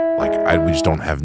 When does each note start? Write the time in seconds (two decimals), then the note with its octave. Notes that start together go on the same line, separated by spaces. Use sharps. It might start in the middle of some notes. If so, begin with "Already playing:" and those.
Already playing: E4
0.21 G#3
0.52 E4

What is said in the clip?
like I, we just don't have.